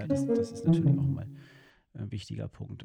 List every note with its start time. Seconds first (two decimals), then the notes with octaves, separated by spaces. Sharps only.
0.10 C#4
0.28 A#3
0.66 E3
0.84 C#3